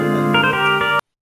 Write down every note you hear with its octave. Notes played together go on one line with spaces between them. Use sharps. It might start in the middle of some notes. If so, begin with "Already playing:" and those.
Already playing: D3 G#3 C4 F4 G#4
A#4
C5
G4 A#4
A#4 D5